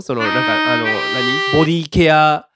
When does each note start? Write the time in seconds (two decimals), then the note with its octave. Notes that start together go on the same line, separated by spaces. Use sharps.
0.20 D4
0.25 D#4
0.85 G4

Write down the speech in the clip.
そのなんかあの何？ボディケア。